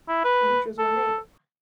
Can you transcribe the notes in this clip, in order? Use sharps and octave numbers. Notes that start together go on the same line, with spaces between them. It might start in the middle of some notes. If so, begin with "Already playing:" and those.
E4
B4
A4